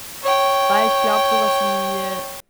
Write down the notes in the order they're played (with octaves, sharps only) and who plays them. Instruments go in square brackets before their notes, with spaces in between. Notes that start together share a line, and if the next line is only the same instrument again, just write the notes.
[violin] C#5 G5